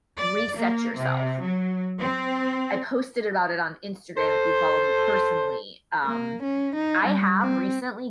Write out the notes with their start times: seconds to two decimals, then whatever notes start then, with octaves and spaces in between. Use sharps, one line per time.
0.17 D5
0.57 A#3
0.96 C3
1.41 F#3
2.00 C4
4.16 A4 C5
6.05 A#3
6.43 C#4
6.75 D#4
7.07 G3
7.41 C4